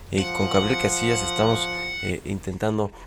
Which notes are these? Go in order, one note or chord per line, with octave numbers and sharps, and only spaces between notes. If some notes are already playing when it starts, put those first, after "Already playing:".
F3 F#5